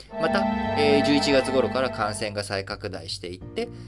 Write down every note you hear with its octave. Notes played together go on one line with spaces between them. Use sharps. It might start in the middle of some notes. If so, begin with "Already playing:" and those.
G#3 A#3 A4 E5 G5